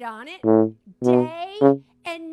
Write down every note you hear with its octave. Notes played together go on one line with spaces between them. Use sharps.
A2
B2
C#3